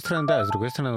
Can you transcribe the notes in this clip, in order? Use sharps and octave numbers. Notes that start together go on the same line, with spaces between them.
F6
D6
E5
E6
A5